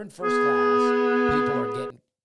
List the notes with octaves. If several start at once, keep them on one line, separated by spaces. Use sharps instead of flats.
B3 G#4